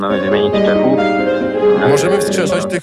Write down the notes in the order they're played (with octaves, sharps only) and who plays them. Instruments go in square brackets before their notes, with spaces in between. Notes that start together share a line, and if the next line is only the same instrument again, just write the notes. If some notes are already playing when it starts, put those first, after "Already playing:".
[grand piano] C4 [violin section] C#5
[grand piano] G#4
[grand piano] G3 [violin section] D#5
[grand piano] D#4
[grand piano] G3 [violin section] F5
[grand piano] C4
[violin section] C5
[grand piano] C4
[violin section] G#4
[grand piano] G3
G4
C#5
G3
C#5